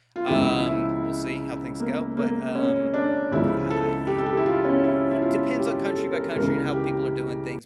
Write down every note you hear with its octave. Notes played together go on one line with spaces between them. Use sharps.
F4
C#2 C#3 F3 E4
E4
A#3
A#3
C#4
D4
C#2 C#3 F3 E4
A4
G4
A4
G4
E4
F4
C#4
E4
E4
F4
G4
A4
A#4
C#2 C#3 E3 A#4
G4